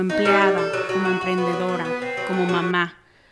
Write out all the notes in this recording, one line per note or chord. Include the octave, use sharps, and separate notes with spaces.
D#4
G3
G3
A4
F#3
F#3
F#4
F#4
B3
F#3
B3
B3
C4
F#3
A3
F#3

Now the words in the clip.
empleada, como emprendedora, como mamá,